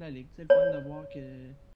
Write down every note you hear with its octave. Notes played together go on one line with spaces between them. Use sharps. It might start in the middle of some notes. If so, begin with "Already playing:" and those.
C#5